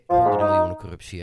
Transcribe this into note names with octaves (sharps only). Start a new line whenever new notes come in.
F3
G#2
D#4